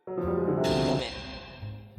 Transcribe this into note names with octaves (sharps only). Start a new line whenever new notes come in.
F#3
F3
G3
G#3
D3
C3
B2